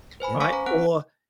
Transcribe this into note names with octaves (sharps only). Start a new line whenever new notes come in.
B4 C5 G#5 B5
F5 G#5 C#6 D6 B6
C#4 C5 A#5
C4 B4 F#5 F#6 D7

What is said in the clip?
Yeah. right, or